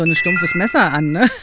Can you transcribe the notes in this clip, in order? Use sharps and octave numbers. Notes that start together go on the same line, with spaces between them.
E7
B6
D#7
F6
C7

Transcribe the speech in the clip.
ein stumpfes Messer an. Ne?